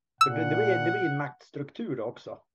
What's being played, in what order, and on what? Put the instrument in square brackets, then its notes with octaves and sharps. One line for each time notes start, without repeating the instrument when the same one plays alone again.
[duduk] A#2 [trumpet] F#5 [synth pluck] E6